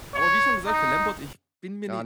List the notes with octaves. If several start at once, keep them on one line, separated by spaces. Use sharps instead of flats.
C#5
D#4